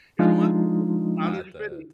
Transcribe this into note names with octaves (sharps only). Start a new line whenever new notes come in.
F3 G#3 D4 D#4 F4